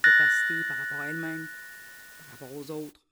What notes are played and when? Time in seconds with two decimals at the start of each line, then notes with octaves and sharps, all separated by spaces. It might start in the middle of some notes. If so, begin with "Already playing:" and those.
0.04 F#6 A6 A#6